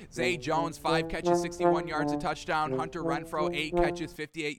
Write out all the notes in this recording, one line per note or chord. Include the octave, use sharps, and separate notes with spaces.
B2
D3
E3
F3
F3
D3
C3
E3
F3
F3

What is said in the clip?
Zay Jones, five catches, 61 yards, a touchdown. Hunter Renfrow, eight catches, 58